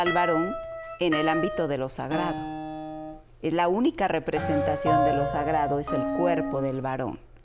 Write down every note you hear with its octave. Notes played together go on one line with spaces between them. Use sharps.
E5
D#5
D#3
F#2 E3 C#5 G5
B1 B2 D3 A#4 F5 C6
C#4 D#5 D#6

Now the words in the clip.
al varón en el ámbito de lo sagrado. Es la única representación de lo sagrado, es el cuerpo del varón,